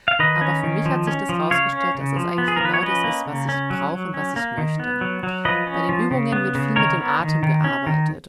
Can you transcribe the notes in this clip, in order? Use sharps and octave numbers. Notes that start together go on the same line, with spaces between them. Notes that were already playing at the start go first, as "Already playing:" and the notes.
F5
D#3 B4 D#5
C#4
D#3
F3
C#4
F3
C#3 C#5 F5
C#4
C#3
F3
B3
G#4
A#4
F3 B4
C#5
C#4 B4 D#5
A#3
C#3
C#4
F#3
F#3
C#4
A#3
D#3
B3
F#3
F#3
F3 B4 D#5
C#4
F3
C#3
B3
C#3
D#3 A#4 C#5
B3
D#3
D#3
C#4
D#3